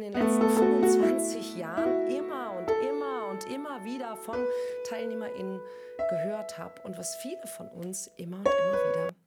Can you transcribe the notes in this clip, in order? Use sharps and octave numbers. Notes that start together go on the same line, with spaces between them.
B3
A3
A4
A4
F#4
F#4
E4
E4
F#4
A4
B4
E5
C#5
B4